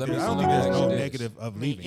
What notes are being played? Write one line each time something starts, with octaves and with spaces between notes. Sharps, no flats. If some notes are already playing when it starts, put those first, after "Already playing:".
E4
F#2
F#2 F#4 F#5
B4
F#3 C#5
B4
E4 C#5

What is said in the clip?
let me- I don't let think there's no you this. negative of leaving.